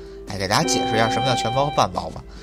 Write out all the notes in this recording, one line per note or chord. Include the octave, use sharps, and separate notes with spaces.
C4 F#4 B4 G5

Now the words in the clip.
哎，给大家解释一下什么叫全包和半包吧，